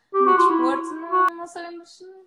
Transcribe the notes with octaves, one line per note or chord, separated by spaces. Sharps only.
G4
F#4
F4
E4
F#4